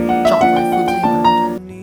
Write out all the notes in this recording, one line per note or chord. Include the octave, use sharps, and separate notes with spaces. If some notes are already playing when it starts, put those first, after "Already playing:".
Already playing: F3 A#3 D4
F#5
E5
F3 A#3 D4 F#5
G5
F#5
G5
F3 A#3 D4 A5
A#5